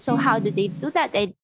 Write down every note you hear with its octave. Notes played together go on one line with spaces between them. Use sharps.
D3 E3 G3 B3 C#4